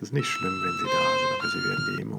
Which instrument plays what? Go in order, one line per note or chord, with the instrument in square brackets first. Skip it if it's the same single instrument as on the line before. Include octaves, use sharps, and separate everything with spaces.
[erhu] E6
C5
F6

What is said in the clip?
ist nicht schlimm, wenn sie da sind, aber sie werden dir immer